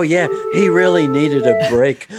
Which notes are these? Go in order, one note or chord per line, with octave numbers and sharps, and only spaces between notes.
G4
A4
E5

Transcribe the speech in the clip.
yeah, he really needed a break.